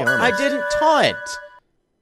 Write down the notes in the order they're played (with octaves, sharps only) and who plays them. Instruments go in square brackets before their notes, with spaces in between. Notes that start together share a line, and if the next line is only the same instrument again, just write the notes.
[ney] D5 [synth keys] B5 F#6 G#6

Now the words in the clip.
honest. I didn't taunt.